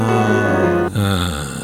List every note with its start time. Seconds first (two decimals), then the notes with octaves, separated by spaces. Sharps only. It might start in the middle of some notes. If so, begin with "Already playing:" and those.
Already playing: B3
0.08 G#3 F#4
0.27 G#3 F#4
0.36 B3
0.45 F3 C#4
0.54 D#4
0.63 F3 F4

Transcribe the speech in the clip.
うん